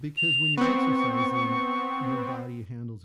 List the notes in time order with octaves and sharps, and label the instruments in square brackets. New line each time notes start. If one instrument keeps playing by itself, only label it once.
[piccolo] F7
[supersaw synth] B3 C4 [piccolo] C#6